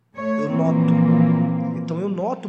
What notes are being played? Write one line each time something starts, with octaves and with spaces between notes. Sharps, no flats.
A3 C#5
A#2 E3 F3 A#3 C4